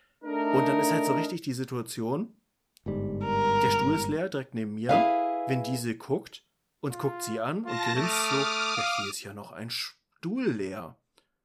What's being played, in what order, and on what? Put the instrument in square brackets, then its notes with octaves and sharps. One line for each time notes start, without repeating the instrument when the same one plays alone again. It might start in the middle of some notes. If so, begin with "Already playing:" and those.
[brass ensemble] A3 D4 D#4 A#4
[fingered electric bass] G1 G#2 G3
[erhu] A#4
[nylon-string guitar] E4 G#4 B4 F5
[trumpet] F4
[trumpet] F4 [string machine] A5 A#6
[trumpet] A3 [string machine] D6 D#6 F6
[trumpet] F5